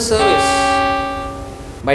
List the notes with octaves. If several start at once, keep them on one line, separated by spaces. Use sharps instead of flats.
C#4 G4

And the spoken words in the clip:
service by